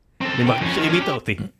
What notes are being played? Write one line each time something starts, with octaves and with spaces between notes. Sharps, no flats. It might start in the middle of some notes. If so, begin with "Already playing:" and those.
C4 A4
D3 G5
F2 C#4
D#3 F3
C#4 D4
G4